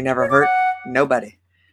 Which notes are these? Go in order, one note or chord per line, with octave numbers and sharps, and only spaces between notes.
C#5
D6
F#5